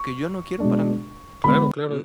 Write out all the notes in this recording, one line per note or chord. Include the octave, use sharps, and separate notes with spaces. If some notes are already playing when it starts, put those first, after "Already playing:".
Already playing: C#6
B2 G#3 D4
D3 G#3 B3 B5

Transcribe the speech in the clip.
que yo no quiero para mí. Claro, claro.